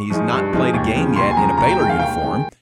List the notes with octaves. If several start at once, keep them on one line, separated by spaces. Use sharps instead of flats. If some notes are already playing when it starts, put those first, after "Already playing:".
Already playing: C#6
F3 G#3 D#4
G2
F3 G#3 D#4
D#2
C#3 F3
D#2 C6
G#5
C#3 F3 A#5
D#2 A#5
G5
D#3 G#3 G5
F5
D#2 G5
D#3 G#3